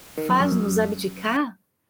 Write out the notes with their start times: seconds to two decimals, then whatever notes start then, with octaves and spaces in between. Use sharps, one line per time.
0.18 D#3
0.29 F#2
0.40 F#2
0.52 F#2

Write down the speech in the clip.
faz-nos abdicar